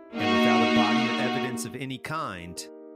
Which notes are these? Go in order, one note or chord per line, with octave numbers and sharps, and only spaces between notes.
A#3 D#4 F#4